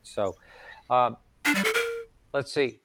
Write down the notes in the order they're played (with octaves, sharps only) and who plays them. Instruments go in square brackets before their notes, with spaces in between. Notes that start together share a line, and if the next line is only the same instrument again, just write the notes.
[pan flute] D4
G3
A4
A#4